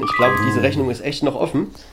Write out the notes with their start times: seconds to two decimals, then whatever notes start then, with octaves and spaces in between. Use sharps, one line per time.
0.03 D6
0.08 D#6
0.14 B6
0.19 C6
0.25 G#6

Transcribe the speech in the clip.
Ich glaube, diese Rechnung ist echt noch offen.